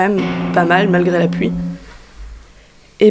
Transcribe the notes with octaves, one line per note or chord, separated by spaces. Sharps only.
F3 C4 C#4 F#4 C#5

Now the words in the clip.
même pas mal malgré la pluie. Et